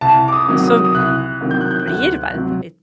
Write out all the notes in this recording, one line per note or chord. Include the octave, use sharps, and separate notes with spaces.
C2 A5
D6
D#6
C3 D#3 F#3
D#6
D#6
C2 F#6
C3 D#3 F#3
G6
F#6
G6
D2 F#6
C3 F#3